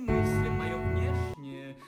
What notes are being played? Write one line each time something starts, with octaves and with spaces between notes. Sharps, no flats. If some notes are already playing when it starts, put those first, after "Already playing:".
G1 G#2 D#3 A3 F#4
F2 A#2